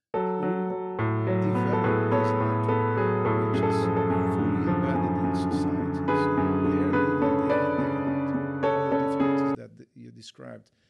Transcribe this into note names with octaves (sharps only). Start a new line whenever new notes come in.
F#3 A4
F#3
F#3
A2
F#3
B3
A4
A2 G#4 B4
B3 A4 C#5
A2
B3 A4
F#3 G#4
A2 A4
F#2 G#4
A4
G#4
F3
A4
F#2
D3
F3
F#2
F#2
D3
D3
D3 G#4 B4
F#2
D3
C#3 G#4 B4
C#3 A4 C#5
C#4 B4 D5
C#3
C#3
C#3
C#4 A4 C#5
C#4 A4
C#3 G#4